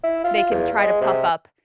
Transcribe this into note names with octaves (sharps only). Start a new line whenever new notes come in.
E4
F4
F4
E2
G#3
C3